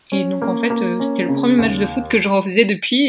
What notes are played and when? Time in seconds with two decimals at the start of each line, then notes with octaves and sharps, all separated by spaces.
0.12 C#4
0.42 A#3
0.70 A#3
1.00 C#4
1.29 C#3
1.58 D#2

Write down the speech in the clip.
Et donc, en fait, euh, c'était le premier match de foot que je refaisais depuis